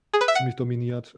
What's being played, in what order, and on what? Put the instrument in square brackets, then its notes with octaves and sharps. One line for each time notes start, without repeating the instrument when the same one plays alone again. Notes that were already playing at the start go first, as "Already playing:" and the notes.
[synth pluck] G#4
B4
E5
F#5